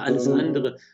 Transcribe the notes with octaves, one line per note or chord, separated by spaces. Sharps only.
B2
C#3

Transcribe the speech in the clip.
Alles andere